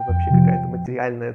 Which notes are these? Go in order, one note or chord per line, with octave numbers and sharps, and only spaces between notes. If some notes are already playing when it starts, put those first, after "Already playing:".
Already playing: G5
F2
C3 F3